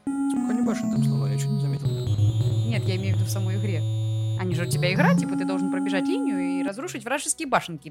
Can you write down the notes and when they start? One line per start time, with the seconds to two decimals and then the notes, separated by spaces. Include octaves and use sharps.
0.07 C#4
0.36 B3
0.66 A3
0.96 C#3
1.85 B2
2.07 G#2
2.18 G#2
2.28 A2
2.41 B2
2.51 A2
2.74 B2
2.86 A2
3.00 G#2
3.14 A2
4.52 B2
4.73 D3
4.96 F3
5.18 C#4